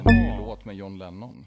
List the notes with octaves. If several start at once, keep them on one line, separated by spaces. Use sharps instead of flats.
G1 A#3 A6 D#7